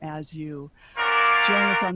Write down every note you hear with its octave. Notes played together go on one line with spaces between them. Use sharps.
C#4 F4 F#4 A#4 C5 D5